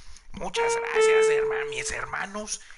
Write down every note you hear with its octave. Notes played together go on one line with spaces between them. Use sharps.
A#4
A4